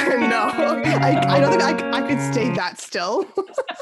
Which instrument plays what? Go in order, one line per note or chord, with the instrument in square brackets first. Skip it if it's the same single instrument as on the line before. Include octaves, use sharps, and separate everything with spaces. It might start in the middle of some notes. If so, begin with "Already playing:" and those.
Already playing: [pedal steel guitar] C#4
F#4
A#3
C#3
[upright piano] F5
[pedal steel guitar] F#3 [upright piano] F5
[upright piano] C#5
[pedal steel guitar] A#3 [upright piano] A#4
[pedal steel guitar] C#4
C#3
F3